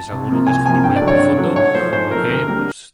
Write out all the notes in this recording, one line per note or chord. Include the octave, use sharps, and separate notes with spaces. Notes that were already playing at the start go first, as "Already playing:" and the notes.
Already playing: A5
C2
C3 F3 A#3
C2 G#5
C3 F3 A#3 G#5
G2 G5
D5
D3 F#3 A3
C#5
G2
D3 F#3 A3
G#2 C#5
F3 A3 C5
G#2 C5
F3 A3 A#4
D2 A#4
D3 G3 A#3 A#4